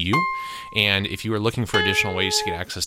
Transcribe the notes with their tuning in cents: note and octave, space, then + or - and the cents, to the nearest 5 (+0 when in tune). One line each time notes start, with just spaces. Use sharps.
C6 +20
G#4 +40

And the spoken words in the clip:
you. And if you are looking for additional ways to get access